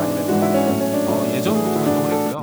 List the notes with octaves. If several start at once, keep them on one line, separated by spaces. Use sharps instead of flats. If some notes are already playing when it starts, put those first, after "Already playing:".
Already playing: G#2 E3 G#3 D4
G#2 E3 G#3 F#4
E4
C#4
A2 F#3 A3 C#4
C#4
D4
A2 F#3 A3
A2 E3 A3
G#4
F#4
E4
A2 E3 A3 D4
A4